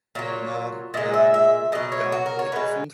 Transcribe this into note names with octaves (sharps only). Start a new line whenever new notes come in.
A#2 F#3 C#5
A#2 G#3 D#5
E5
E5
B2 F#3 D#5
C#5
F#4
A#4
C#5
B2 G#3 B4